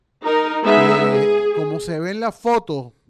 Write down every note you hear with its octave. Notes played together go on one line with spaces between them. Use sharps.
D#4 A#4
G#3 B3 D#4 G#4 E5
G#4